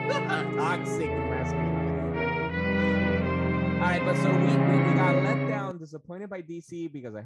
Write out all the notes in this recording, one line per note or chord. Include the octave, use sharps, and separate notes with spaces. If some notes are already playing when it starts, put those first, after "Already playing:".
Already playing: C3 D#3 F#3 A4
G#4
E2 C#3 E3 A4
A#4
F2 C3 D#3 G3 B4
C5
C#3 E3 G3 C4 D#4
C#5